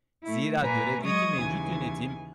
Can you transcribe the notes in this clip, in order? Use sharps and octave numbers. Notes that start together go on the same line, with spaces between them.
A3 E4
A#2 A#3 B4 G#5 A#5
F#3 G#3 D#5 C#6 D#6 G#6
D#2 C#3 E3 G#5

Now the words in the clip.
Zira görevdeki mevcut yönetim